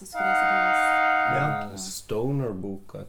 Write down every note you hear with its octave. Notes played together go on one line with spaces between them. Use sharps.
D#4 F5 F#5